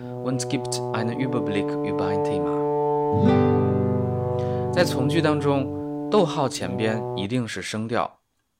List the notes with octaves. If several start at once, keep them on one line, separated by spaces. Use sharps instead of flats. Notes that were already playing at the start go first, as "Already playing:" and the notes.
Already playing: B2
D3
B2
D3
D3
B2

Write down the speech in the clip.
und gibt einen Überblick über ein Thema。在从句当中，逗号前边一定是声调。